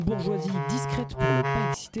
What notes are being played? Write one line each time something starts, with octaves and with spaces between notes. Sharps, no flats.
C3
D#3
C3
C#3
C3
C#3